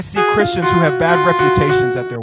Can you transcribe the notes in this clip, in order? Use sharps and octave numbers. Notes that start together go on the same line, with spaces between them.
F#4 G#4
F4
F4 F#4
F#4
F4 F#4
F#4
F#4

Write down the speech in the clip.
see Christians who have bad reputations at their